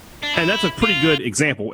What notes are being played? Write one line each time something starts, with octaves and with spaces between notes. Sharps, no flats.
D4
E4
F4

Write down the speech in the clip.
and that's a pretty good example.